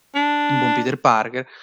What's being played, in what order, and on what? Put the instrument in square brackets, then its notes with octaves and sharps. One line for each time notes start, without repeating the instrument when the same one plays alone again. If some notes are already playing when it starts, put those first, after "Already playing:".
[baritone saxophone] D4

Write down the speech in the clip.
il buon Peter Parker.